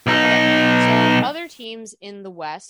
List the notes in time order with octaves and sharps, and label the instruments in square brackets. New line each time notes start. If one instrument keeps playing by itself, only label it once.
[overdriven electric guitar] B1 D#4